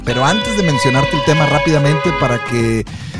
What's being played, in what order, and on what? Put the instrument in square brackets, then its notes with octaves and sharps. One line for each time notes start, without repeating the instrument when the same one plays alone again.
[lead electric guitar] B4 [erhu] C#5
[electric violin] B5
G#5 C#7
G#4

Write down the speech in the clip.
Pero antes de mencionarte el tema rápidamente para que